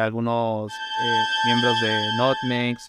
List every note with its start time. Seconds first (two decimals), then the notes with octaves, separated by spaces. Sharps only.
0.71 A5 G6 G#6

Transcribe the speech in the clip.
algunos eh, miembros de Notmex,